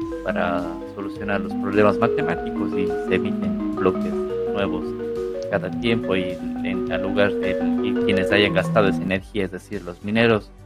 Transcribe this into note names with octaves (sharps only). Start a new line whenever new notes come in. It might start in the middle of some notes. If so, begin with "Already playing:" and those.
Already playing: E4
B4
G#3
C#4
E4
B4
D#4
A#4
G#3
B3
D#4
A#4
G#4
A#3
A#3
D#4
G#4
A#3
F#4
G#3
G#3
D#4
F#4
G#3
F#4
A#4
A#3
D#4
F#4
A#4
F#4
C#5
E3
B3
F#4
C#5
C#5
B3
B3
F#4
C#5
B3
A#4
C#5
B3
F#4
A#4
C#5
E4
E3
E3
B3